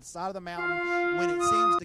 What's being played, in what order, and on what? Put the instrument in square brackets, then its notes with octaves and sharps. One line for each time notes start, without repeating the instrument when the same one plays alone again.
[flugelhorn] F4 [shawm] F5
[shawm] D#6